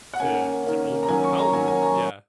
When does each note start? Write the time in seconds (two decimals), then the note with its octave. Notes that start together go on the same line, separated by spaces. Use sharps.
0.14 F#5
0.20 D#3 A#3 C#4 G#5
0.64 D#3 A#3 C#4
1.03 A#5
1.09 D#3 F#3 A#3 C#4 G#5
1.24 C#6
1.39 A#5
1.53 D#3 F#3 A#3 C#4 G#5
1.68 G#5
1.82 A#5